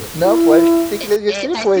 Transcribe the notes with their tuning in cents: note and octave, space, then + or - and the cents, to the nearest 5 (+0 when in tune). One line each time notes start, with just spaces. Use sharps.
E4 +25